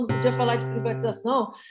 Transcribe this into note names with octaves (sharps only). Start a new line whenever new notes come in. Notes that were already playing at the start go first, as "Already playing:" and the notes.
C3